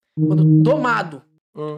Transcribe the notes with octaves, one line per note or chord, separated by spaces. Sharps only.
D#3